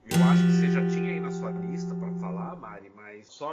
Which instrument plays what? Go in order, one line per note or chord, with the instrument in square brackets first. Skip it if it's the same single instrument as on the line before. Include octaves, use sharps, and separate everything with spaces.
[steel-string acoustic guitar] F3 F#4 G4